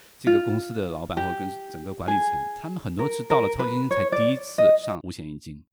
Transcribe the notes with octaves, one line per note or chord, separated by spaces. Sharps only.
F4
G4
G#4
A#4
A#4
B4
C#5
D5
D#5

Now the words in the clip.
这个公司的老板，或者跟整个管理层，他们很多次到了超级星才第一次上五险一金。